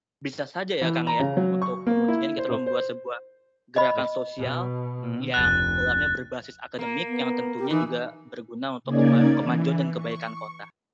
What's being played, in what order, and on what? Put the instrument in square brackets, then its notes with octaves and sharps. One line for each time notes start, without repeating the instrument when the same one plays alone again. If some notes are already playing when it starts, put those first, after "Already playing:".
[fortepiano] E3
A#5
C#3
F#3
C#6
A#3
E4
C5
C5
[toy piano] D#5 B5
[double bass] B2
[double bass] F1 D2 [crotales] F#6 A6
[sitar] A#3
[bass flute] B3
G4
[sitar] E3 [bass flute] D#4
[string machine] C#3 A#3 C#4 D#4 D5 G#6
E3
C#6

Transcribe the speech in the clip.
bisa saja ya Kang ya, untuk kemudian kita membuat sebuah gerakan sosial hmm. yang dalamnya berbasis akademik yang tentunya juga berguna untuk keba kemajuan dan kebaikan kota.